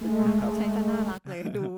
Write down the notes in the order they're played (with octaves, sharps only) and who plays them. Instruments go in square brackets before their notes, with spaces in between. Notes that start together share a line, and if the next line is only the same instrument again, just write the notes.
[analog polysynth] G#3 A3